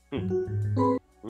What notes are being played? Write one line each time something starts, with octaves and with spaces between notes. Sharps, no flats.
G2 F#3
F#4
G#2
G#2
C4 G#4 B4 B5 C6